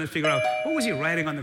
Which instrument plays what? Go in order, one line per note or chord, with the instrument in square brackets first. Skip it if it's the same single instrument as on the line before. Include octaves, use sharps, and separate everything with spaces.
[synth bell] D#5 D7
[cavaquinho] F#5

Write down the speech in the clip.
to figure out what was he writing on the